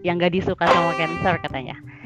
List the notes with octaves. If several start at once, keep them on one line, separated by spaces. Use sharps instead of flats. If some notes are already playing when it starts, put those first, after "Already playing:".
C4 G4 C5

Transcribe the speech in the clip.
Yang gak disuka sama cancer katanya.